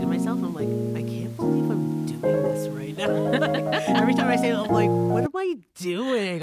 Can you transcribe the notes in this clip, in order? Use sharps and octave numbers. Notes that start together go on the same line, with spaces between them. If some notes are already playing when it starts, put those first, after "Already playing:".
Already playing: C3 F#3 A#3
A#2 G#3
D#3 A#3 C#4 F4
D#3 G#3 C5
C#5
G#4 C5
C#5
D#3 G#3 C5 D#5
C#5 F5
C#5 F5
D#5 F#5
C3 F#3 A#3 F5 G#5
F5
D#5 F#5
A#2 F3 A#3 F5 G#5
D#5 F#5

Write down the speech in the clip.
to myself I'm like, I can't believe I'm doing this right now. Like, every time I say it, I'm like, what am I doing?